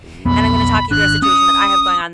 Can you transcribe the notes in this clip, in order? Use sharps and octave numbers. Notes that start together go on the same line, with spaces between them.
B1 F2 B3 B5
G#1 D4 F#6
C#4 D#6